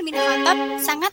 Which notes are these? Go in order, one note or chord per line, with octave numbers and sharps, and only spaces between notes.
C#4 G#4 G#5